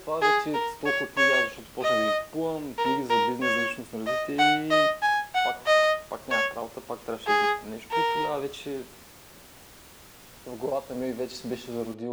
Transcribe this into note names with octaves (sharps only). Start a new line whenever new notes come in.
G#4
A#4
C#5
C#5
D#5
A#4
A#4
C#5
D#5
F#5
D#5
G#5
F#5
D#5
C#5
G#4
A#4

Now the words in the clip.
това вече с толкова книги, аз защото почнах да ги купувам, книги за бизнес, за личностно развитие и пак, пак нямах работа, пак трябваше да измисля нещо и тогава вече в главата ми вече се беше зародил